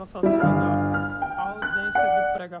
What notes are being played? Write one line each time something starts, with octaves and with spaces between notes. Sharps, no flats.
G3 E4
G1 F5 F6
F6
G5
F#6
D5 F#5